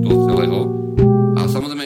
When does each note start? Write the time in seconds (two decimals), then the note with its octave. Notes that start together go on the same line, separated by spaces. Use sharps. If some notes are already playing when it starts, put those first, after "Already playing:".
Already playing: A#2 F3 A#3
0.10 F#4
0.32 G4
0.97 B2 G#3 G4